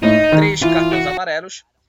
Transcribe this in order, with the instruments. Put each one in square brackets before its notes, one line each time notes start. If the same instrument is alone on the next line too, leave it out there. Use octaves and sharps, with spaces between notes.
[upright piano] A2 [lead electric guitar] D#4
[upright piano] D#3
[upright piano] E3 [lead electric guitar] F4
[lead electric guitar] F#4